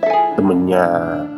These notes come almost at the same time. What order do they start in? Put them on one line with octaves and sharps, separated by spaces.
E5 A4 G#5 G#4